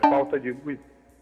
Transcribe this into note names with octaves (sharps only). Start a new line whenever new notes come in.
D4 D#5 G5 A5